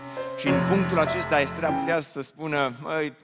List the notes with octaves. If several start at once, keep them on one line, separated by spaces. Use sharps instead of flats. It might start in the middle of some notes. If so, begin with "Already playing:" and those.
Already playing: C3 C#4
C5
F1 F2 C3 C#5
E5
C#3 E3 G5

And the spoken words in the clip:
Și în punctul acesta Estera putea să spună,